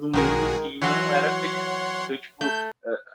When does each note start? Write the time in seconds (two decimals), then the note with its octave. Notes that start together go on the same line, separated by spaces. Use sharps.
0.13 B1 D#3 G#3 F#4 G#4 A#4
0.82 E3 F#3 F#4 C#5 F#5 C6
2.41 A3 G6